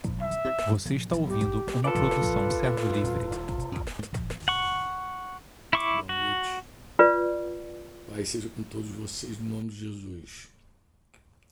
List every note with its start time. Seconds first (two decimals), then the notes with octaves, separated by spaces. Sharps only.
0.22 E5
1.28 G4
1.84 F4 A4 B4 D5
4.48 F#5 C#6
5.73 E4 C#6 D6
6.09 F#4
6.99 F4 B4 D5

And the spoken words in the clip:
Você está ouvindo uma produção servo livre. Boa noite. Pai seja com todos vocês, em nome de Jesus.